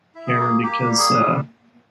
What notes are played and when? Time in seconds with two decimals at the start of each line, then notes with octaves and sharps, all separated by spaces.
0.15 E4
0.27 G#4
0.39 A#3
0.62 A#3 G4
0.86 G3
0.98 G#4
1.10 G3